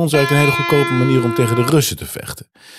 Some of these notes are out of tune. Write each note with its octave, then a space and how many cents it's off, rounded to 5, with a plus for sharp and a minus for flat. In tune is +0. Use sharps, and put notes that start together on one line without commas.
F4 -35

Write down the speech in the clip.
ons eigenlijk een hele goedkope manier om tegen de Russen te vechten.